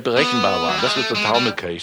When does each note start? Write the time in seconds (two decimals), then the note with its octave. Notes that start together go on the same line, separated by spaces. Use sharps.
0.17 B3
0.69 F#3
0.78 G3
0.87 G#3
0.95 A3
1.15 G#3
1.34 G3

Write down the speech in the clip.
berechenbar waren. Das ist der Taumelkelch,